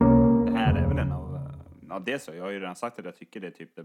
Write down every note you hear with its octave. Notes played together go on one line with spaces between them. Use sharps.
C#2 C3 A#3 C#4
F1 D#2 C#3